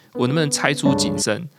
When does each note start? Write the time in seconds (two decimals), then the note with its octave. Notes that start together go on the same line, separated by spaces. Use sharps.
0.15 B3
0.85 C#2 G2 D3 D4 C#5 A5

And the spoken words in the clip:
我能不能拆出景深？